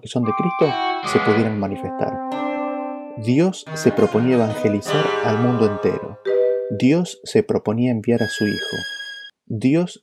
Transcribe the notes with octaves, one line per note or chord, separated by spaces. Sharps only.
G5 C6 D6
E4 F#4 F#5 G5
G#3 B3 F4 C#5 D6
C4
D4
D#3
G2
F4
E2
D#4
B3
G#2 G3
G4 B4 D#5
G#6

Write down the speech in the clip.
que son de Cristo, se pudieran manifestar. Dios se proponía evangelizar al mundo entero. Dios se proponía enviar a su Hijo. Dios